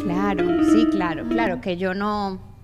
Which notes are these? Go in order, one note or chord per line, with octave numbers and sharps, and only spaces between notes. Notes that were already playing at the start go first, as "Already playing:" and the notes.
Already playing: D4 D#4 G#4
F4
E4
D#4
E4
E4